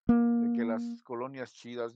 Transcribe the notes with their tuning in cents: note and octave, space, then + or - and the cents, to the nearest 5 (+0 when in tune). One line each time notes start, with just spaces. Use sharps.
A#3 +20